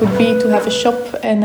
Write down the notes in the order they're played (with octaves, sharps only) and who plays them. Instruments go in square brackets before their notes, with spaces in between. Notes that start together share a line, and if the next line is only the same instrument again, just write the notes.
[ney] B4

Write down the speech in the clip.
would be to have a shop in